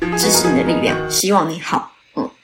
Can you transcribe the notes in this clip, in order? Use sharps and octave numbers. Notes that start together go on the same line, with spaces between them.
F3
G#4
B3 D#4 F#4
A#4
F3 G#4
B3 D#4
D#3 F#4